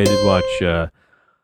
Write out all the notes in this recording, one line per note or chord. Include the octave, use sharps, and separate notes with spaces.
C5